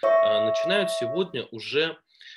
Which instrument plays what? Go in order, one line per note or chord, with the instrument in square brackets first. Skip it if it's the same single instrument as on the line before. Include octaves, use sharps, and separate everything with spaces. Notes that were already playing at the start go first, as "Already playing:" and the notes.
[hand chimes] C#5 E5 C#6